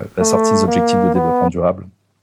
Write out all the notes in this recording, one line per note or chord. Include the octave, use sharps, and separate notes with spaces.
A3
A#3
B3